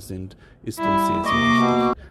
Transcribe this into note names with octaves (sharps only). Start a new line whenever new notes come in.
G3 E4
C3 A#3 D#5 C#6 D6
B2